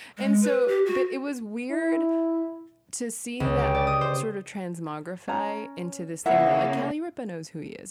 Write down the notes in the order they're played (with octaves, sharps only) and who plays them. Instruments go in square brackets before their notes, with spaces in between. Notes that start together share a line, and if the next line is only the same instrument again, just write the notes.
[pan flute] G#3
B4
G4
F#4
[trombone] E4
[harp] C#2
G4
D5
D#6
C5
[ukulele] C#4 A#5
[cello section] C#3 A#3 [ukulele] E4 A#4 F#5 [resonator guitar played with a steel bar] E5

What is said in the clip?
And so, but it was weird to see that sort of transmogrify into this thing where like Kelly Ripa knows who he is.